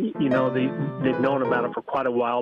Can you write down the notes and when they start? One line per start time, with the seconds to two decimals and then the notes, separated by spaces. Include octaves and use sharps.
0.15 F3 A3
0.31 D#5
0.35 C3 D5
0.58 F3 A3
0.79 C3
1.01 E3 G#3 C4
1.13 B4
1.23 C3 C5
1.45 E3 G#3 C4 A#4